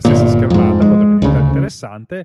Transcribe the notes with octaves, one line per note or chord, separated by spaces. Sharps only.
G1 A#2
F2 G#2
G#3
D2 C#3